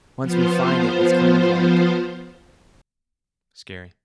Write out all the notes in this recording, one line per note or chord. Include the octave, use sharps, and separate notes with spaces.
F3 B3 F4 C5